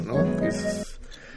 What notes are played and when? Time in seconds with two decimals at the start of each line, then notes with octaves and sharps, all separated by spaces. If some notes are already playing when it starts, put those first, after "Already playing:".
0.12 F#2 D#3 G#3 B3 C#5
0.41 D#5
0.64 D#5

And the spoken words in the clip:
¿no? Que es